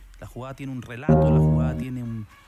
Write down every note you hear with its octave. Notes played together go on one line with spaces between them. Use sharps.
D#2